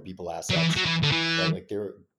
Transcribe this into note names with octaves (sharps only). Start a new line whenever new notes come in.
F#3
E3
F#3
E3
D3
E3